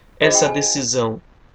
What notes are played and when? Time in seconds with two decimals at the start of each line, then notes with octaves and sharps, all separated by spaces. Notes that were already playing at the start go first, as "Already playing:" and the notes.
0.22 D4 F4 G#4 C5 D#5
0.35 G5
0.45 G#5